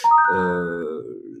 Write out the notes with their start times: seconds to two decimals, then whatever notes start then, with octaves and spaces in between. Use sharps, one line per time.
0.04 A#5
0.11 D#6
0.18 G6
0.25 F#6